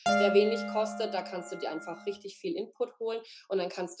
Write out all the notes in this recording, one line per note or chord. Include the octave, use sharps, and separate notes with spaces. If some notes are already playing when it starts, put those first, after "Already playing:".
G#3 D5 F5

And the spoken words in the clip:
der wenig kostet, da kannst du dir einfach richtig viel Input holen und dann kannst